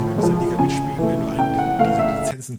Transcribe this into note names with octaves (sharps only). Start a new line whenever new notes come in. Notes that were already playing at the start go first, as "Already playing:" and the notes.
Already playing: A2 F3
G#3
F3
C#3 G#5
E3 A3
C#3 G5
F#5
E3 A3 F5
E5